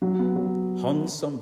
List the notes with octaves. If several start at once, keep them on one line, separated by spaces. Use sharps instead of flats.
F#3
B3
F#3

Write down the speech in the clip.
Han som